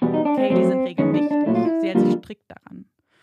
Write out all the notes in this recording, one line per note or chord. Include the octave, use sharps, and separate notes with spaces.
E2 B2 G3 B3
D#4
D4
C4
F2 D3 F#3 A3 C4
F#2 D#3 G#3 B3 C#4
D4
D4
A#2 F#3 A3 E4
F4
E4
F2 D3 G3 A#3 F4